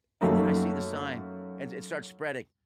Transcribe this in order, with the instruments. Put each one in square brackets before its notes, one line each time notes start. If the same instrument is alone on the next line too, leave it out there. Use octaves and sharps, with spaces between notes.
[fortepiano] F#2 A3 A#3 D#4